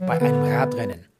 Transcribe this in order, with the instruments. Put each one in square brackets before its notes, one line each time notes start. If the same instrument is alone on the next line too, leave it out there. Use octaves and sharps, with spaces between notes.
[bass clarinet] F#3
E3
[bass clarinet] D3 [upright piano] B3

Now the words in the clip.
bei einem Radrennen?